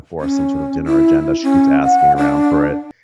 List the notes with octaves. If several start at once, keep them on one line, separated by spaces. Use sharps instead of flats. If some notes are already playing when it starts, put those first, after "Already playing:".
C#4
E4
C#4
F#5
D4